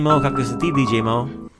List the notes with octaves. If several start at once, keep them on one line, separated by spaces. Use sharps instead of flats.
C#2 C#3 G3 E6
E6
D6
C#6
C#6
D6
E2 E3 A3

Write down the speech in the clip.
Mo. Kako ti, DJ Mo?